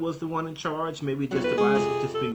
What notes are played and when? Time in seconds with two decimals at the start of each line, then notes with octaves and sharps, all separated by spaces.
1.31 B1 F2 F#3
1.44 B4
1.58 G#3 G#4
1.75 F2 C3
2.14 A4